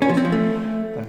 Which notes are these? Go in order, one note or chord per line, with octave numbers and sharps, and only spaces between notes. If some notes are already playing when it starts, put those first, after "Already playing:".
C#4
F3
C4
F3
A3